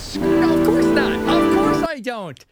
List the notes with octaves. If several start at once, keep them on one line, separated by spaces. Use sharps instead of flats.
G2
E2 G3 E4 G4 B4 D5
D3 A3 D4 G4 B4
E2 A3 E4 G4 B4 D5
G2
G2
D3